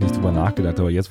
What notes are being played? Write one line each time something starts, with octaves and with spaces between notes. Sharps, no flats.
A#2 F3 C4 D4
E4
D#4
D4
B3 C#4